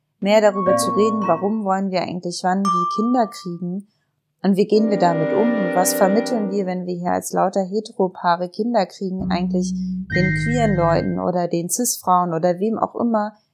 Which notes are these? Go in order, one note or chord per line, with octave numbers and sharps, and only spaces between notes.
B3
C#6
A#2 C4 D5 F5
A#4
F4 A#5 C6
D6
F3 G3 C4 D4 A#4 B4
C2 F#3 G3
A#1 G#2 D#3 G6 A#6 C7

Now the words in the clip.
mehr darüber zu reden, warum wollen wir eigentlich wann wie Kinder kriegen und wie gehen wir damit um? Was vermitteln wir, wenn wir hier als lauter Heteropaare Kinder kriegen, eigentlich den queeren Leuten oder den Cis-Frauen oder wem auch immer,